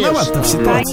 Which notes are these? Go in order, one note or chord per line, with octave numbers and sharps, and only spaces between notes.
D#4
A#3
A#2
A#2